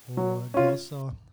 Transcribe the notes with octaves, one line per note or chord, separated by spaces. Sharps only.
F#3
C#4 F4